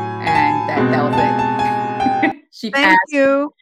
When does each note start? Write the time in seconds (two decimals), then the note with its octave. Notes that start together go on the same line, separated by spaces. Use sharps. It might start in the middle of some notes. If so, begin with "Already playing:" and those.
Already playing: A2 F#3 G#5
0.27 G#5
0.35 A5
0.76 B2 G#3 C4
1.13 A5
1.18 G#5
1.39 A5
1.59 G#5
2.00 G5